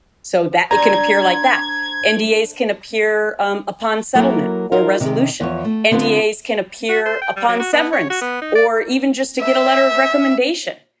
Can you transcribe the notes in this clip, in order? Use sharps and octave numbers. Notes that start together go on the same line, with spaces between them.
D4 C5 A#5 G#6
F#3 A#3 E4 A4 A#4
D#4 F4 A#4
C3 D#3
E2 F3 C#5
A3
D3 B3 C4 F4
F#4
C5
G5
G3
F#3
F#4
B3
C#5
F#4
B3
D#4
D5
E5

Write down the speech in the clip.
So that it can appear like that. NDAs can appear um, upon settlement or resolution. NDAs can appear upon severance or even just to get a letter of recommendation.